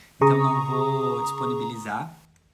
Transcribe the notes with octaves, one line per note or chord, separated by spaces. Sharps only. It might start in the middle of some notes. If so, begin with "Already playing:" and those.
C#3 G#4 A#5 C#6 D#6